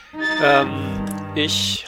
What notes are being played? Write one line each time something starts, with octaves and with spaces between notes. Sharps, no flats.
D#4 A6
G2 D#3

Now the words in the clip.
Ähm, ich